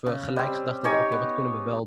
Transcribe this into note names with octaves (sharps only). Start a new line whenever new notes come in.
C#3
G3 C4
D#4 G4 C#5 G#5
B3